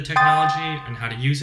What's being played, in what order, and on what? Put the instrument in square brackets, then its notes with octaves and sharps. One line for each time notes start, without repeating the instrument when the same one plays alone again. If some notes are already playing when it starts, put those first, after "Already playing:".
[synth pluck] G5 C6 D#6 A6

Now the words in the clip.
technology and how to use